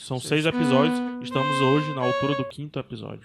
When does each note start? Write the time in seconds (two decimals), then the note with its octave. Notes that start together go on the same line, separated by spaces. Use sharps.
0.51 B3
1.32 C5
2.01 C#5